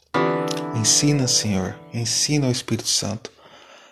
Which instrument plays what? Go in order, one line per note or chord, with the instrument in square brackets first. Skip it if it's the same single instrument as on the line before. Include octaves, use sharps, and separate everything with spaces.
[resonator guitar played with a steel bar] D3 D4 E4 [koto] E3 B3 [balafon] C4 F4 G4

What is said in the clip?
Ensina, Senhor, ensina o Espírito Santo